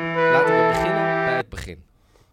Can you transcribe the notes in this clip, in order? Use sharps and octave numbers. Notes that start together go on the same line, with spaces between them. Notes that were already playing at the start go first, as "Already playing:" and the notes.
Already playing: E3
B4
E3 A4
G4